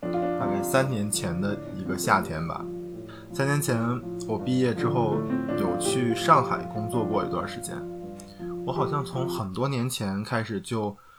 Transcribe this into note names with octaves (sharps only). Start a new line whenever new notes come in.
F2 D4
F4
D4
C3 F3
G2
D3 F3
A2 D4
D4
F3 C4
A3
G2 G3
F3
A2
F3
A2
F3
G2
D3 F3
A2 A3
C4
F3 D4
F4
A2 G4
F4
F3
G4
F2 F4
F4
F3 D4
F4
G2
F3
G2
F3
F2 G4
C3 F3